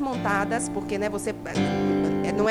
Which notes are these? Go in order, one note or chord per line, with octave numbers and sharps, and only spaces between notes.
A2 F3 D4
G2 D3 G3 C4 F4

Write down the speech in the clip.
montadas, porque né, você eh, não